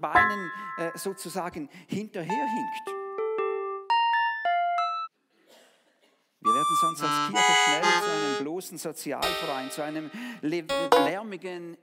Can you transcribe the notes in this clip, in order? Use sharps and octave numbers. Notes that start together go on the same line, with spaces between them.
C6 E6 G#6 A6 B6
A5
G4
A4
G4
A#5
A6
F5
E6
D6
D3
G#4 F#5 B5
F3 G#4
G#3
D#4 G4 A4
C#4
C#4 F4 B4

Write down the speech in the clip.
Beinen äh, sozusagen hinterherhinkt. Wir werden sonst als Kirche schnell zu einem bloßen Sozialverein, zu einem lärmigen